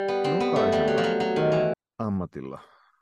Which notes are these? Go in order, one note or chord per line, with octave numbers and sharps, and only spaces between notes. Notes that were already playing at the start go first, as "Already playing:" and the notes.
Already playing: G3
B3
C4
B3
A3
G3
F#3
F3
F#3
F#3
D#3
E3